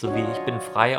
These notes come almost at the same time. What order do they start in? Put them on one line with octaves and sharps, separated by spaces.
F#4 C#5 D4 D#5 F4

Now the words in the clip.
so wie, ich bin frei